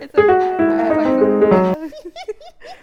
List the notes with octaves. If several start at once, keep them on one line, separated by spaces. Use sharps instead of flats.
G#4
F#4
E4
D#4
C4
G#3
G#3
F#3